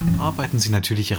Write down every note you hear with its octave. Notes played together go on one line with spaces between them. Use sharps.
E3
F#2
C4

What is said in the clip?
arbeiten sie natürlich